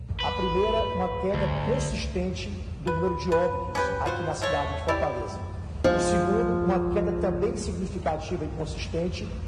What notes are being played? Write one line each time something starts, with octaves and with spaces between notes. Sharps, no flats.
B4
D2
B4
B4
C#4 G4 B4 G5
F4 F#4 C5
G#3 A3 C#5
E4 G4 D5
F3 G#3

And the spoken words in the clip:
A primeira, uma queda consistente do número de óbitos aqui na cidade de Fortaleza. O segundo, uma queda também significativa e consistente